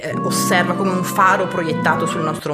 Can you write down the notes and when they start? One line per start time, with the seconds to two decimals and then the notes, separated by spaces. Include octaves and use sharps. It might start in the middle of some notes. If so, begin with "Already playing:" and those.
0.10 C3 E3 G3 A#3 C#4 C#5
0.30 C#5
0.50 D5
0.64 C#5
0.70 D5
0.89 C5
1.29 B4
1.68 A#2 F3 G#3 B3 B4
1.89 C#5
2.09 D5
2.23 D#5